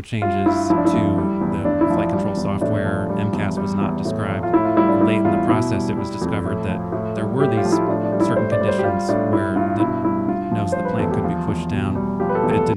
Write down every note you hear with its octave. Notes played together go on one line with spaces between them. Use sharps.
G3 F4
G2 E4
F3 E4
D4
E4
F2
G3
E2
G2 D4
E4
F3
D4
G3
E2
A2 D4
F3
G3
E2
G3
E2
A2
F3
F4
A2 E4
F4
G3 E4
D4
G3 E4
E2 F4
B2 E4
G3
G3
F2
A2
F3
A2
G3
A2 G4
F4
F3
E4
A2 D4
D4
G3
E4
A2 C5
D5
G3
C5
G4
G3 F4
A2 D4
G3 E4
G2 F4
B2 E4
G3 E4
G2 F4
F3
G3 C5
B4
E2 A4
G4
F3 F4
E2
B2
G3
F3 G4
B4
A4
E2
A4